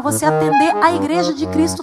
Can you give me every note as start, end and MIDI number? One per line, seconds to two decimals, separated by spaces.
0.05 0.17 45
0.24 0.50 51
0.52 0.71 80
0.72 0.82 56
0.85 1.05 43
1.12 1.29 53
1.38 1.75 42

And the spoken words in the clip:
você atender a igreja de Cristo